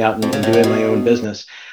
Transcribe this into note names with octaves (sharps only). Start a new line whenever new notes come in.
F2
C#3
A2
A2
B2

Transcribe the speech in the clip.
out and, and, doing my own business.